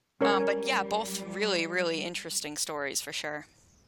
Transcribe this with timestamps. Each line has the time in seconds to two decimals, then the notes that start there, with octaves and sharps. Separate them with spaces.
0.21 G3 C#4 A#4 C#5